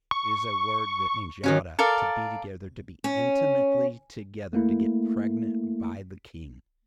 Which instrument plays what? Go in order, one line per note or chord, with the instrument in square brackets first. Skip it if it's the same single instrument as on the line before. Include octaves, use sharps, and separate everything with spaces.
[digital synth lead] C#6
[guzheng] D#3 F#3 C#4
[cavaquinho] A4 A#4 D5 F5
[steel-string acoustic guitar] C#4
[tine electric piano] A3 A#3 E4